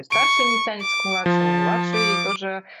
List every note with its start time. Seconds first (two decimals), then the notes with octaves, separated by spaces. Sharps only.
0.12 C#6 D7
0.82 D6
1.26 F3 A5
1.93 D6